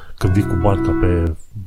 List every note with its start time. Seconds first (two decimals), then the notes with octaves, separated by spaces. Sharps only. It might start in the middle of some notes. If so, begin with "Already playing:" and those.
0.22 E2 B2 F#3 C#4 F#4
0.42 E4
0.61 F#4
0.75 E4
0.88 F#4
1.00 G#4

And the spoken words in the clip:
când vii cu barca pe